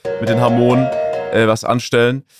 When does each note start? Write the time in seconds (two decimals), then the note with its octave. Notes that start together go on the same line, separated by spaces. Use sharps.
0.05 F#3 A#4
0.26 F#3 E5
0.48 F#3 F5
0.70 A#3 D#5
0.92 A#3 D#5
1.13 F#3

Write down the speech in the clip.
mit den Hormonen äh, was anstellen.